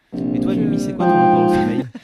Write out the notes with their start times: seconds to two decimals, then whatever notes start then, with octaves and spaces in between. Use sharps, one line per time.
0.13 A#1 C3
1.00 G#2 F3 G5